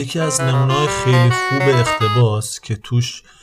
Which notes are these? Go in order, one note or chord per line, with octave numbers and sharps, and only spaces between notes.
C4
E3
C#3
F4
G3
F3
F#4
F#3
E4
D#4
G#4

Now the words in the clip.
یکی از نمونه های خیلی خوب اقتباس که توش